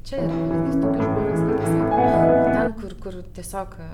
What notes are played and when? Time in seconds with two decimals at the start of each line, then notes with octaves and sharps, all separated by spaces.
0.17 E3 C#5
0.34 E3
0.51 E3
0.66 C#4
0.83 A2 C#5
1.00 A2
1.16 G#3
1.31 E3
1.48 A2
1.64 E3
1.80 A2
1.91 G#5
1.98 B3 F#5
2.06 E5
2.13 E3 B4 D#5
2.29 B3
2.47 B3